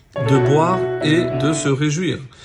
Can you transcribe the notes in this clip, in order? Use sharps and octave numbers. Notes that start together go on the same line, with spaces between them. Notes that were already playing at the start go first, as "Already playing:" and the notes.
C#3 C#5
A4
F#4
B2 E4
F#4
B2 E4
D3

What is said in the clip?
de boire et de se réjouir.